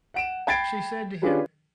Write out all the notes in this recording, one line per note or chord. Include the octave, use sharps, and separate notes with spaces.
F#5 D7 E7
G5 B5 G#6 A6 C7 D7
C#4 D4 F4 G4 G#4 B4